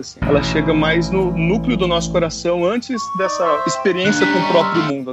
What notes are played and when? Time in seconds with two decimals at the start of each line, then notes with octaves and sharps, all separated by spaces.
0.22 A1 B2
2.95 C#6
3.23 D#4 D5
3.45 C5 E5
3.74 G5
4.05 D#2 D4 F#6
4.20 G3 C#4 A#5 B6 D#7
4.42 G4 D#5 C#6
4.60 C6 E6 F6
4.75 A3 F4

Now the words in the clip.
Assim. Ela chega mais no núcleo do nosso coração antes dessa experiência com o próprio mundo,